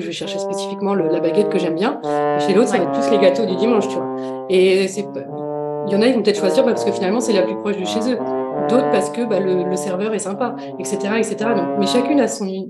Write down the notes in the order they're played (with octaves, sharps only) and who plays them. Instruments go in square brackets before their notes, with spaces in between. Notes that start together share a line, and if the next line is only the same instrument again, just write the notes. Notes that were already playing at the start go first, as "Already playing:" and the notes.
[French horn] G3
D#3
D3
C#3
C3
C#3
D3
D#3
A#2
A2
G#2
C3
D3
D3
C#3
C3
C#3
C#3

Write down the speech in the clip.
je vais chercher spécifiquement la baguette que j'aime bien. Et chez l'autre, ça va être plus les gâteaux du dimanche, tu vois. Et c'est, il y en a, ils vont peut-être choisir bah, parce que finalement, c'est la plus proche de chez eux. D'autres parce que bah, le, serveur est sympa, etc., etc. Donc, mais chacune a son